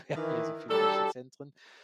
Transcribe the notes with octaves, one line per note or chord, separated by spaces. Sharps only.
D#3 E3
F#3 G3 D4 A4